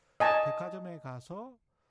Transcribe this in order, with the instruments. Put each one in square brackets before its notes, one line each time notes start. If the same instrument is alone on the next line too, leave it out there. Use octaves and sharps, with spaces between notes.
[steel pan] D#5 G#5 A5